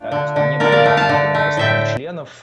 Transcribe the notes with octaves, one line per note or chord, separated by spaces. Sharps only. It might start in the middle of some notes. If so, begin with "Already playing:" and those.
Already playing: A3 D4 F4
D3
D3
D3 A#4 D5
D5 F5
A3 D5 F5
F5 A5
D3
A3
A2 E5 G5